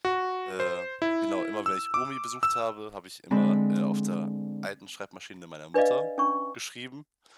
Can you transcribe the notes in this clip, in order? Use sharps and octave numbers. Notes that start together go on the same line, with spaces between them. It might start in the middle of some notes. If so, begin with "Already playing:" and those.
F#4
C5
E4
E6
D6
E6
D3 G#3 C4 B5
D4 B4 D5 D#5 F5
C#4 D4 C#6